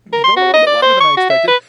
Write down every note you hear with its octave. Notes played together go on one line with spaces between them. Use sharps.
A#4
C6
F#4
D#5
D5
C5
C#6
F#4
E5
B4